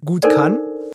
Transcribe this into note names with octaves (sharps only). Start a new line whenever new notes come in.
D4 D#4 A4 A#4 C5 D5